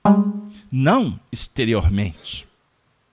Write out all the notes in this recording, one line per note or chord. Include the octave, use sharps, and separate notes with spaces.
G3 G#3